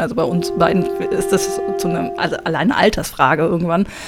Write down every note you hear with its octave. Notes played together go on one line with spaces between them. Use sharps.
F4 G4